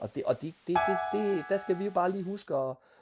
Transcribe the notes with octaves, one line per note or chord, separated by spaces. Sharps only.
E5 F#5 G#5 D6